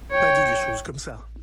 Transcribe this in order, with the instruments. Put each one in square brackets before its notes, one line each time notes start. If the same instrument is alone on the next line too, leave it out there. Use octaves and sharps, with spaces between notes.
[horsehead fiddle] C#5 G5